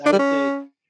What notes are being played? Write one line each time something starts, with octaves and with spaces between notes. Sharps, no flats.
D4
G3
C#4